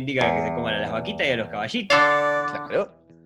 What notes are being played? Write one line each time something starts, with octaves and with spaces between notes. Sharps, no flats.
E2
D3 A4 D5 F5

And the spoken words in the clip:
indigna que se coman a las vaquitas y a los caballitos. Claro.